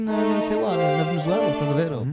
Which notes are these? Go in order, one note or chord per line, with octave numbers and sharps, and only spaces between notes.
A3 D#4 A4
G4 C5 F5
A3 D4 A4 D5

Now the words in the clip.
na, na, sei lá, na, na Venezuela, estás a ver? Ou, Uhum.